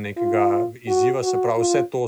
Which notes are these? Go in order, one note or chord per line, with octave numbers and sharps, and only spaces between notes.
F4
F#4
F#4
F4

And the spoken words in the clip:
nekega izziva, se pravi, vse to